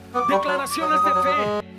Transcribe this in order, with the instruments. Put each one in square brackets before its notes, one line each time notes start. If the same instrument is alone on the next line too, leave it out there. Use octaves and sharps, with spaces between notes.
[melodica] B3 [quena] D6
[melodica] G3 [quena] C#6
[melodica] F#3 [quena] C6
[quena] C#6
D6
[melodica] F#3 [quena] D#6
[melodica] F#3
G3
F#3
F#3
G#3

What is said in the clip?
declaraciones de fe,